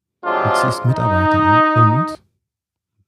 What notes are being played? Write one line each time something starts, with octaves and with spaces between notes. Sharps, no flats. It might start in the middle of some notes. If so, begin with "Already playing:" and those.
C3 F3 F#3 G#3 D4 F4
D#4